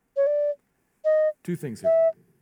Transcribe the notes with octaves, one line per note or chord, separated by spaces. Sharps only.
C#5
D5
D#5
E5